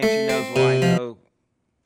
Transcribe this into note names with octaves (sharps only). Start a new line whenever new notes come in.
A3
C4
C3
F3